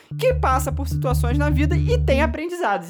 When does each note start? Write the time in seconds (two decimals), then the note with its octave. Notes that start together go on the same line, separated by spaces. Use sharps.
0.11 D3
0.31 D2
0.52 D3
0.71 D#2
0.91 D3
1.11 D2
1.31 D3
1.51 D#2
1.71 D3
1.90 D2
2.11 A#3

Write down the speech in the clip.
que passa por situações na vida e tem aprendizados.